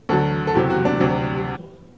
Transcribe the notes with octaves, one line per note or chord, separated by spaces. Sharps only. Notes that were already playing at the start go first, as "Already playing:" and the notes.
D2 D3 F#3 A4
A4
F#1 E2 C3 F#3 G4
F#4
D4
D2 C3 F#3